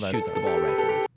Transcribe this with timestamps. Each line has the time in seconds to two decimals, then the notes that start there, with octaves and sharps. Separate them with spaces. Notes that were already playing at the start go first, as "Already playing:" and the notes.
0.14 A4
0.35 A4
0.47 G4
0.57 A4
0.68 B4
0.78 A4
0.89 G4